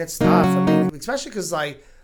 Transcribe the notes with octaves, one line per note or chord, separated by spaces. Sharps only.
C#3 F#3 A#3 D#4
C#4 F#4
A#3 D#4